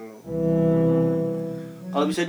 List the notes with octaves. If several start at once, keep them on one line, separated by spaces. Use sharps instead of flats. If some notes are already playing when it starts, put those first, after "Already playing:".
C2 B2 E3
F#3